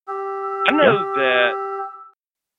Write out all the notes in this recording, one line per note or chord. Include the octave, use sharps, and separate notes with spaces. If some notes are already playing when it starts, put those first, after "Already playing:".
G4 E6